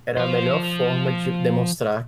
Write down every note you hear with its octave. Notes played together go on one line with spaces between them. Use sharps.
F3 C5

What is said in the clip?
era a melhor forma de demonstrar